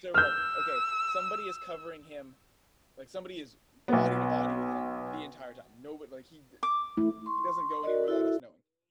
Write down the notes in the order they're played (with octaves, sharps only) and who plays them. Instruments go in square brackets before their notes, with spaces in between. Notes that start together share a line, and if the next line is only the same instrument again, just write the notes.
[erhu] E6 [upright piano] F6 G6
[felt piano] B1 B3
[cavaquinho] D6
[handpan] A3 E4
[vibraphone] C6 C#6
F#4 A#4 D5 D#5
E4 F#4 A4 E5